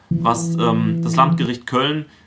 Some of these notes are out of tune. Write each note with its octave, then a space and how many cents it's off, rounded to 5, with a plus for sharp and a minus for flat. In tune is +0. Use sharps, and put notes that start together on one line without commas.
E3 +20